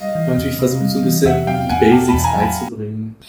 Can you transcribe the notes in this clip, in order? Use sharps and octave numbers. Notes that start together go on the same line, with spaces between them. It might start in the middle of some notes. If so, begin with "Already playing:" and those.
Already playing: G3 D#5 F5
E3
E2
C3
G3
E3
E2 E5 F#5
F#3 F5 G5
E2 F#5 G#5
B2 G5 A5
A5 B5
E2
G#5 A#5
F#3
A5 B5